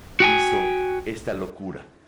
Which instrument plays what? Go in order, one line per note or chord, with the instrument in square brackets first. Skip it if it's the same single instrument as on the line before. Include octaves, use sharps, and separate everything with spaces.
[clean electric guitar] F#4 G5 G#5